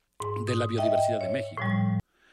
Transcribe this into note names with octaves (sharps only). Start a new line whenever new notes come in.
G#2
D#6
D#5 E5 G5
C#5
A2 F3 G3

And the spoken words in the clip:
de la biodiversidad de México.